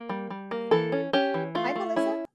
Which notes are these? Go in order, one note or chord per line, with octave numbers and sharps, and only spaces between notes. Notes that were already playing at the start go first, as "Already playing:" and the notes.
Already playing: A#3
G3
G3
A#3
E3 A4
C#4
C#4 G4
E3
A3 F4
A3
C#4 E4